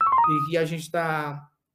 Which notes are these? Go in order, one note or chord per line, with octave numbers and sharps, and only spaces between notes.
E6
C#6
C6
A#5
D#6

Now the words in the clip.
e que a gente está,